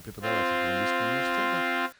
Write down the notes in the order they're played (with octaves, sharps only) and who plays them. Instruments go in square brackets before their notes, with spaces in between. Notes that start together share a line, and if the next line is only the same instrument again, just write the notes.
[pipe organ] C4 F4